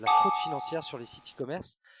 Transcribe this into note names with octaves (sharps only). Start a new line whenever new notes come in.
F#5 G#5 A5 D6 D#6